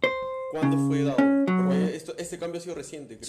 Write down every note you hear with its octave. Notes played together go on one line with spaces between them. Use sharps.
C5
C#3
C#4
F#3